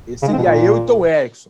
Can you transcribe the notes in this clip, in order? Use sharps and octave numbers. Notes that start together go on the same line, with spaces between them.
C#3
G#3
C4
B2
A#2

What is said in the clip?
seria eu e Tom Erickson.